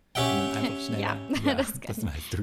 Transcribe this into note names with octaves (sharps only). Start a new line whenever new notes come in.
C#4 G4 E5 F#5 G5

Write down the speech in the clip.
sondern einfach schneller. ja, ja das, das weißt du.